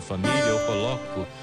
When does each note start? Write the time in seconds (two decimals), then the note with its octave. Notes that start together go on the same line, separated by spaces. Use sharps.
0.24 D4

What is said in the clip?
família, eu coloco